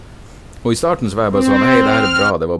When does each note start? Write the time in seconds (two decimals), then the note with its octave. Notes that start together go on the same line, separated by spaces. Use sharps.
1.31 C4
1.81 F6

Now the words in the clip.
Og i starten så var jeg bare sånn Hei, det her er bra, det var